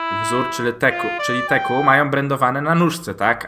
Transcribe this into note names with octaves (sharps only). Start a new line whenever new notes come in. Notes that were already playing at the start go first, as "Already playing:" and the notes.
Already playing: E4
F4
D5
G5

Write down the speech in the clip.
wzór, czyli teku, czyli teku mają brandowane na nóżce, tak?